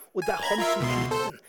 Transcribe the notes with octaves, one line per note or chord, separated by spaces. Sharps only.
G#5
A#5 B5 G#6
F4 A#4 E5
C#2 B2 C6
A4 C5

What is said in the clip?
og der han som klippen